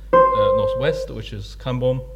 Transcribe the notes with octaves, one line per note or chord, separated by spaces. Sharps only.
C5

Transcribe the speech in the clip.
uh, northwest, which is Cambourne.